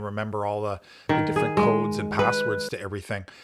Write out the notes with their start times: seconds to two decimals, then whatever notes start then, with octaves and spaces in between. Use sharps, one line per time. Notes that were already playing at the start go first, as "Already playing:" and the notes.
1.09 D#3
1.36 G#4
1.57 G#3
2.19 B4